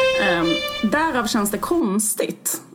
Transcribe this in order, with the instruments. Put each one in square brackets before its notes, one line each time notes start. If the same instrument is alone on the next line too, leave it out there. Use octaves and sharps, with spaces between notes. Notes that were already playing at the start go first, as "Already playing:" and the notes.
Already playing: [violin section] C5
D5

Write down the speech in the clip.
Um, därav känns det konstigt.